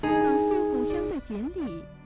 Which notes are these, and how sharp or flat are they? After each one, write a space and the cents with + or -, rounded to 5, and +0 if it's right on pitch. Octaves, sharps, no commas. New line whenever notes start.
D#4 +0 G#4 +0